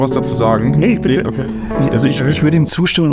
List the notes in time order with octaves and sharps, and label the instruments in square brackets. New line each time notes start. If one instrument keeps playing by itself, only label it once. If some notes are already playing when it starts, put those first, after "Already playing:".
Already playing: [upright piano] C3
[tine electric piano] D3 F#3 [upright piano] A3
[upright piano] D2
D2
D2
A2
A2
[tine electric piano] A3
[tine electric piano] E3 G3 [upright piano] D4
[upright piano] A2
F#2